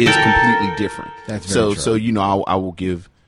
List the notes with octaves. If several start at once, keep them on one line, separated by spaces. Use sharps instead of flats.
A4 A#4 G5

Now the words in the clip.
is completely different. That's very so true. so you know I, I will give